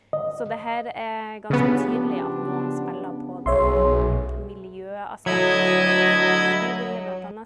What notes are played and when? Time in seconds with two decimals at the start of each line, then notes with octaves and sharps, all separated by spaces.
0.13 D#5
1.50 C#3 F3 B3 D4 G4
3.46 B1 G#4 C#5 E5 C6
5.26 D2 F#3 E4 D#5 B5 G#6